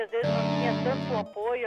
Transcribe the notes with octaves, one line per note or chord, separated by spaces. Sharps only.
F#2 D3 F#3 A3 D4 D5